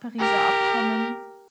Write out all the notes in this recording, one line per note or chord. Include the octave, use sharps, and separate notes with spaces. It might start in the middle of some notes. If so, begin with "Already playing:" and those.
G4 A#4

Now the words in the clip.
Pariser Abkommen,